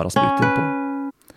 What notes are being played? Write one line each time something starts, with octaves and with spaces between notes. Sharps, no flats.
C#4
B4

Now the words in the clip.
av Rasputin på.